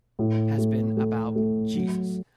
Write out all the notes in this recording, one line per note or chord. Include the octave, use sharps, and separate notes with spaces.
A2
A3
A3
A3
F#3